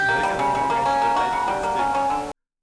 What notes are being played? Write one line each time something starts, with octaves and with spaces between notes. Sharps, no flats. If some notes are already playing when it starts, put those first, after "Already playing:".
Already playing: G4
A#3
G3
C#3
C#3
A#3
C#4
A#3
A#3 F#4
C#3
G3
A#3
C#4
C#4
D3